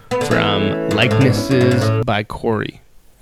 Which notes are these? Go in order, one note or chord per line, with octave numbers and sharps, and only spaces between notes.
B3
D3
E3 G#3 B3
A3 C#4
F#2
G#2
A2
G#2 B3 D4
C#4 E4
F#2 C#4 E4
G#2
G#2
A2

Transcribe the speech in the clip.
from likenesses by Corey.